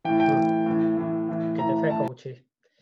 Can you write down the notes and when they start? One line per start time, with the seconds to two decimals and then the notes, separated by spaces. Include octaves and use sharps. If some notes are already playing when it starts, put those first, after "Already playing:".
0.04 A2 E3 G5
0.20 G5
0.36 A2 E3
0.66 A2 E3
0.97 A2 E3
1.29 A2 E3
1.59 A2 E3 A#5
1.90 A2 A5